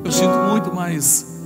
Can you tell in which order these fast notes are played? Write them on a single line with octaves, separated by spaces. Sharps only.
B3 C#4 F#3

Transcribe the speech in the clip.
eu sinto muito, mas